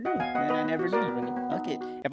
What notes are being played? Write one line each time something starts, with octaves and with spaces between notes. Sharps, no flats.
F#4 D#5 F#5
B3 F5 G#5
B3 D#5 F#5
B3 B4 D#5
B3
F#4
F#4 A#4 D5
B3
B3
B3
D#4
B3
F#4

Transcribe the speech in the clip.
knew, then I never knew. never knew. Fuck it. If